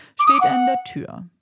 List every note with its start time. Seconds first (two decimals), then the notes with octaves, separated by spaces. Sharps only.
0.19 D6
0.26 D#6
0.33 D6
0.40 F#5